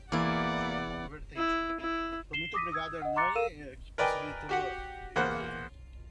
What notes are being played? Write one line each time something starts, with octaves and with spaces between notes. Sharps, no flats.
E2 A#3 E4 D5 F#5
E4
E4
C7 E7 G7
D6 D#6 A#6 B6 D#7
D#6 E6 G#6
D#5 F#5
A#5 C6 D6 F#6 A6 C#7
A4 A#4 F5 E6 D#7 E7
A#4 B4 D5 D#5 G5 G#5
F#4 G4 F#5
E2 A#3 C5 F#5 F#6